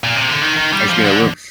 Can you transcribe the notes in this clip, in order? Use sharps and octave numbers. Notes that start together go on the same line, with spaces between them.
A#2
C3
D3
D#3
D#3
G3
F3
D3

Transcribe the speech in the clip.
No, there should be no room.